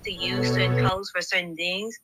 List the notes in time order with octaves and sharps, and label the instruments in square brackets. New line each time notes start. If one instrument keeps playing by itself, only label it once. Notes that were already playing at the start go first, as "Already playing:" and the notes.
[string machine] B2 B3 A4 C#5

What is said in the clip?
to use certain colors for certain things.